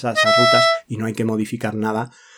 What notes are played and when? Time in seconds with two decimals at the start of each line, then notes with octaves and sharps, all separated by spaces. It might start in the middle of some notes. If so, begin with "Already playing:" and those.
0.17 D#5
0.25 E5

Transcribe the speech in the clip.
a esas rutas y no hay que modificar nada